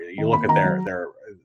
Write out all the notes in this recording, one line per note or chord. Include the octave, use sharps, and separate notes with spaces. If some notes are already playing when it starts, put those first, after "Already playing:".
D#3
A#3 B5
D#3 A#5
F#3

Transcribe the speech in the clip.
You look at their their